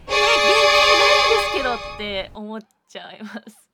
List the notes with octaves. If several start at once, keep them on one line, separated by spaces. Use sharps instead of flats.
G#4 D5 C#6 D#6